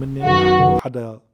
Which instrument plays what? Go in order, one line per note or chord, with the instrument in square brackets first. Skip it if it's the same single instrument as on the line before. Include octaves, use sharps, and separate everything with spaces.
[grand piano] F#2 D#3 B3 G#4 [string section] F#4
[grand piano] D#3 B3 G#4